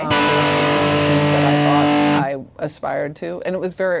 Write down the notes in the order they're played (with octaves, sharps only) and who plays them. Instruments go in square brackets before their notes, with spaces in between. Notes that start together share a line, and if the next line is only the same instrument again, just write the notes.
[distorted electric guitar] D3 B4